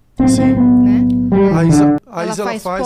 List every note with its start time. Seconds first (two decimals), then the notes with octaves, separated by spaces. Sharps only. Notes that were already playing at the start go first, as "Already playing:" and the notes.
0.19 B1 A2 C4
0.38 C4
0.57 B3
1.32 G3
1.51 E3
1.69 D3